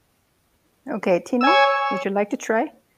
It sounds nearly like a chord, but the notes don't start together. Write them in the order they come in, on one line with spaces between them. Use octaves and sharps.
E6 G#5 C#5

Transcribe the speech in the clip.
Okay, Tino, would you like to try?